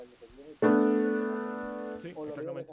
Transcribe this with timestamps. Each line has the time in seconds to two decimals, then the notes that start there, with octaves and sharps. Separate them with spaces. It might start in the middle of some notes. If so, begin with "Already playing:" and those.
0.62 A3 B3 D4